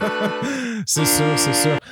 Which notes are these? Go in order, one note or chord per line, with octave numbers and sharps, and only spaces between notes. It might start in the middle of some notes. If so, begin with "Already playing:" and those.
Already playing: A3 D4 F#4 B4
F3 A#3 D4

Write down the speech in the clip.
c'est sûr, c'est sûr.